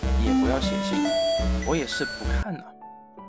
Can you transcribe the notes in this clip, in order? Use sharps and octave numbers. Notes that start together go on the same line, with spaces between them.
C2
C4
C#2
G3
D4
E5
B1
B6
F#6
C2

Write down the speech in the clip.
也不要写信，我也是不看了。